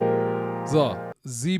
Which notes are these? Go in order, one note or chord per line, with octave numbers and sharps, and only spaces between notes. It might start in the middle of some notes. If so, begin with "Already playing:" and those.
Already playing: A#2 F3 G#3 G4 A#4